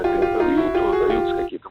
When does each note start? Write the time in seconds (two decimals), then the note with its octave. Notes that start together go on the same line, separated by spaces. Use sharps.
0.04 F4 G4
0.22 F4 G4
0.40 D#4 F4
0.57 E4 F#4
0.75 F4 G4
0.92 F#4 G#4
1.10 F4 G4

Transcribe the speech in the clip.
это интервью, то даются какие-то